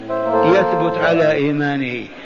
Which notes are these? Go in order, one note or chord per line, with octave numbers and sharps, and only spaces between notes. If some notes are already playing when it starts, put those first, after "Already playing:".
Already playing: A2
C5 E5
A#3
A4 C5
A#4
F3 A4 C5
A2
D5
A2 E5